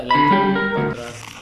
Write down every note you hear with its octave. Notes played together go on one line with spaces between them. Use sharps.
D3 B5
G3 G4
A#4
D2